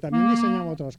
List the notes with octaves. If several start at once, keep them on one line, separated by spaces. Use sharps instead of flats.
A#3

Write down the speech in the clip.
también diseñaba otras